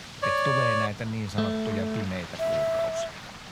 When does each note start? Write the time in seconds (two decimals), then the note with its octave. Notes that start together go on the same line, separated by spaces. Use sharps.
0.22 C#5 D5
1.38 A3
2.39 E5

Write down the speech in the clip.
Että tulee näitä niin sanottuja pimeitä kuukausia.